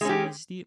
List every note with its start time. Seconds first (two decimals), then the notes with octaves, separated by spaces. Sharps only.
0.01 G#3
0.05 C#4
0.09 G4